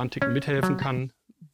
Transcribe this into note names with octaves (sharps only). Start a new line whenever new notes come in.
C#4
F#3
A#5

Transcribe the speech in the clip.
einen Ticken mithelfen kann.